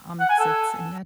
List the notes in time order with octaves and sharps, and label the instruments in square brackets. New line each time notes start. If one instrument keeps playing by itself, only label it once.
[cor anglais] F#5
G#5
A4